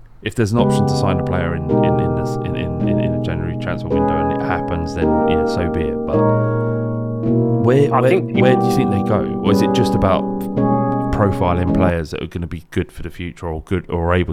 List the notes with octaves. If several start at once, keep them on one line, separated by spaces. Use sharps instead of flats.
C#3 G#3 B3 G4 B4
B2 G#3 D#4 G4 A#4
B2 G#3 D#4
G#3 C#4 G#4 B4
A#3 D#4 G4 A#4
A#2 G#3 D#4 A#4 C#5
B2 A#3 E4
G3 B3 E4 G4
G3 C#4 G#4 B4
B2 G#3 C#4 G#4 C#5
E3 G#3 C#4